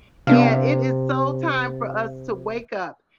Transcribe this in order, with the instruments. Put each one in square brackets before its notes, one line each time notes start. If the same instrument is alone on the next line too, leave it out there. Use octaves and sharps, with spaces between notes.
[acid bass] C3 [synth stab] B3 D4 F5